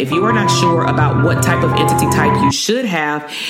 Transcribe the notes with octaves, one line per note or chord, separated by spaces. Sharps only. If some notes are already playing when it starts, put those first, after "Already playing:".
Already playing: C3
F3 D6
C3 B5
F3 B5
C3
F2
C3 D6
C3 F6
C3 D6
F2 C6
F2 G#5
F2
G3 B5
B2 B5